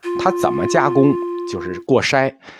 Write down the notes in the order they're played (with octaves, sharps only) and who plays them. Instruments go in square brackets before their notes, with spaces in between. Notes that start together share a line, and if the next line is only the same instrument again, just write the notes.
[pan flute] F4